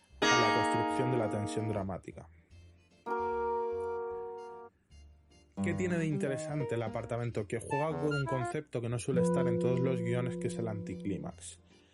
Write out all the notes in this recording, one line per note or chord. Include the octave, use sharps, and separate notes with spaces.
A#3 D#4 G#4
A#3 F#4 A#4
G2
F#3
G3
D#3
D#4
A#4
A#3
A5
E2
F6
E4
F4
F3 B4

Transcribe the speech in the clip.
a la construcción de la tensión dramática. ¿Qué tiene de interesante el apartamento? Que juega con un concepto que no suele estar en todos los guiones, que es el anticlímax.